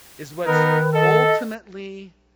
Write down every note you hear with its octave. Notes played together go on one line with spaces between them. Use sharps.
D#3 B3 D#4 A#4 B4
A4 D#5